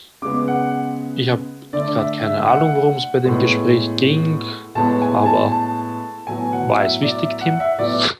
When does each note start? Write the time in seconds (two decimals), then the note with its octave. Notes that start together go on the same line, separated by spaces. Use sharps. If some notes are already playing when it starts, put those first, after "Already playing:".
0.22 C#3 G#3 B3 D6
0.48 F#5
1.73 D3 A3 D5
1.98 E5
2.24 E5
2.49 F#5
3.24 A2 G#3 B3
4.75 A2 G#3 B3 A5
5.02 G#5
5.26 A5
5.51 A5
6.27 A2 F#3 B3 G#5
6.53 F#5
6.77 E5
7.02 D5
7.21 E5
7.41 F#5
7.60 E5
7.78 A2 F#3 B3 D5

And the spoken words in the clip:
Ich habe gerade keine Ahnung, worum es bei dem Gespräch ging, aber war es wichtig, Tim?